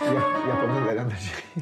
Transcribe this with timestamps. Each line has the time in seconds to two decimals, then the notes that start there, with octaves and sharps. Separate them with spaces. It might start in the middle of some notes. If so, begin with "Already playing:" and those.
0.01 D4
0.17 C#5
0.35 D#4
0.53 C#4
0.69 D#4